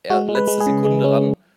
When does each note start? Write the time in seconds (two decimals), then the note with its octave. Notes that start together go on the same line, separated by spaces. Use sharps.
0.10 G#3 F#4
0.29 G#3
0.35 B4
0.47 G#3
0.60 G#4
0.67 C#3
0.85 G#3
1.04 G#3 C#4